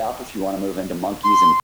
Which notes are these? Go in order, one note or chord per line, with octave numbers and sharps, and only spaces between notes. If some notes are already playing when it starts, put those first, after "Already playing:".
C6